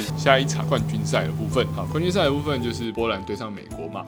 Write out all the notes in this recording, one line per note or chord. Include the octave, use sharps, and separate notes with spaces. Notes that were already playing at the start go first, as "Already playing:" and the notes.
F#1 D#3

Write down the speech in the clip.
下一场冠军赛的部分。好，冠军赛的部分就是波兰对上美国嘛。